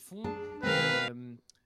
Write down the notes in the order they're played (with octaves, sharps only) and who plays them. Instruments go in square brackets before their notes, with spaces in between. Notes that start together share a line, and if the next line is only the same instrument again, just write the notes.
[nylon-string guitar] D4 G#4 A5
[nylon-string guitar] D#3 G#3 C4 [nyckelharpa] A#4 F5 [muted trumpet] B4